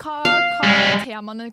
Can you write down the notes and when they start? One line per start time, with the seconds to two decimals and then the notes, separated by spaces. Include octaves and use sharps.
0.25 F5
0.63 G3 G#3